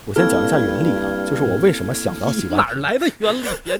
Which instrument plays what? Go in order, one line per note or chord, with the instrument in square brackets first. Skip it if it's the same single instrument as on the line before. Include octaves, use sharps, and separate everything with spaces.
[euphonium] G2 [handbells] A#3 C4 E4 [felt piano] A4 [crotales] F6 G#6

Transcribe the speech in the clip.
我先讲一下原理啊，就是我为什么想到西瓜。哪儿来的原理呀？